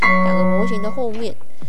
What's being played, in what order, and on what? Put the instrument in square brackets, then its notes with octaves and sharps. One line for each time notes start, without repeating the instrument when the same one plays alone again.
[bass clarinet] F#3 [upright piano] C#6 B6 C7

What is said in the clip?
两个模型的后面，